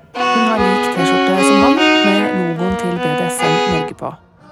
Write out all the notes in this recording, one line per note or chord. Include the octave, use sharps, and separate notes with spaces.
B3 F#4
B3 G#4
C#4 F#4
C#4 G#4
D#4 F#4
B3
A#3
B3
B3 G#4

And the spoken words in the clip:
Hun har lik T-skjorte som ham, med logoen til BDSM Norge på.